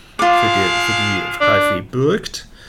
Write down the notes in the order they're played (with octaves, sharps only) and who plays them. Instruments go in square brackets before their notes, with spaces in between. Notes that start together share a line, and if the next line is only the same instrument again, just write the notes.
[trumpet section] D4 G#4 F5 [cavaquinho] F4 D6
[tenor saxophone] D4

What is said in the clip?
für, die, für die KfW bürgt.